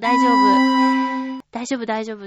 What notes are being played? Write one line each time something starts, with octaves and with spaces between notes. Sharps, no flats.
C4 B5